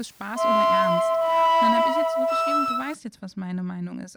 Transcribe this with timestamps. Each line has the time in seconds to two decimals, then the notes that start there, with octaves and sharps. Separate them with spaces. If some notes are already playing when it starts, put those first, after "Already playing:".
0.39 E5 C6
1.25 B5
2.29 E6